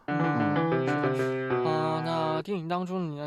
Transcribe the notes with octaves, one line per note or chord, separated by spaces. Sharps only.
D3
E3
D3
D3
E3
C3
D3
C3
C3
B2